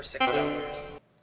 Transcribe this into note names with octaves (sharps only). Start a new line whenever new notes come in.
C4
B2
D3